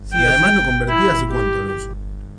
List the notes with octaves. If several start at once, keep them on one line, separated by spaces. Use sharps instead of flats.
G5
E4
G4